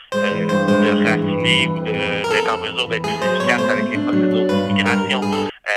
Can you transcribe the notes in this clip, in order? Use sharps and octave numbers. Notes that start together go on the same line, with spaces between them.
G#3 C5
E3
G2 C5
G#3 C5
G2
E3
G2
E3
E3
F2
F2
F2
A#4
F2 A4
F2
F2
E3
A3 G#4
F#3 C5
B2 C#5
A3 C5
A3
D4
F#3
D4
G2 B4
G2
G3 A#4
G3
G2 G#4
A4